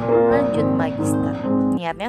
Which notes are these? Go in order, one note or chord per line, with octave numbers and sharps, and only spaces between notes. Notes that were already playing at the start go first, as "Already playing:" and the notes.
Already playing: A#2
A#3 F4
A#1
G#2 D#3 C4
A#1
G#2 D#3 C4
A#1
G#2 G#3 C4